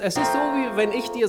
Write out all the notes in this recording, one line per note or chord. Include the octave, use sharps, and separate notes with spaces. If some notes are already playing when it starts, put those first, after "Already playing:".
F3 A3 A#3 C4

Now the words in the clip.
es ist so, wie wenn ich dir